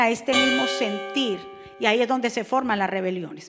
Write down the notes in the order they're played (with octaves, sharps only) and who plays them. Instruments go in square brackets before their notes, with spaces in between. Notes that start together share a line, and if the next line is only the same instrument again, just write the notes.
[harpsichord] G4 C#5 D5 F#5